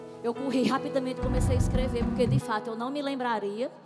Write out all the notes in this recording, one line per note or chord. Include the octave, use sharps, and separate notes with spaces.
A#1
F2 A2
E4
A#3
G3 A#3
C3